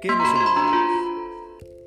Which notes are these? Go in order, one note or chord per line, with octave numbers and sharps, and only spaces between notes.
A#3 C6
A#5
F#4 B5
C6
F#4
B5
D4 A#5
A#5
F4